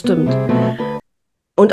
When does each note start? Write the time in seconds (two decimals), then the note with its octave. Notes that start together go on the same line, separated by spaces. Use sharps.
0.04 B3
0.26 C3 G3 C4 G#4
0.49 B2 F3 F#3 A3 B3 C4
0.78 D2 B4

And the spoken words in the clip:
stimmt. Und